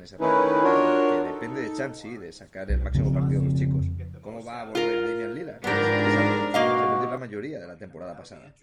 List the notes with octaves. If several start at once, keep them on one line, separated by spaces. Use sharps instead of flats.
D#3 A3 C#4 D#4 E4 B4
D4 F4 F#4 A#4 C#5
D#4 A4
B1
F2 C#3 F3 C4
F4 A#4
G#2 F3 B3 D4 G4 A#4
B2 A#3 F#4 D#5 F5